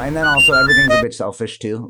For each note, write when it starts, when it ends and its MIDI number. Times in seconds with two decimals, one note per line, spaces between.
0.22 0.36 90
0.36 0.48 101
0.52 0.66 89
0.68 0.88 93
0.89 1.00 75